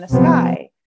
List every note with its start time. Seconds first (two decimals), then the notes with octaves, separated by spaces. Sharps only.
0.10 C3 F3 B3